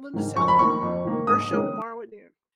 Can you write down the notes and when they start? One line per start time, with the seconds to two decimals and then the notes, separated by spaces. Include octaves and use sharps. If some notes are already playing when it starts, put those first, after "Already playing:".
0.14 G#2 D#3
0.36 F2 C#6
0.48 B5
0.59 D#3 A#3 C#6
0.82 F2
1.05 D#3 A#3
1.27 G#2 D#6
1.49 D#3 G#3 C#4